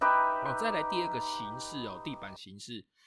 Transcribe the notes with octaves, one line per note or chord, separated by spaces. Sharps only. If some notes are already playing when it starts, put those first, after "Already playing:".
D#4 G4 B4 E5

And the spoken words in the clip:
哦，再来第二个形式哦，地板形式。